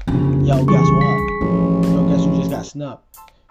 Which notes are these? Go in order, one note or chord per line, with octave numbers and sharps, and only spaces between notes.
G1 F2 C#3
E3 G3 G#4 C#6
B6
A1 F3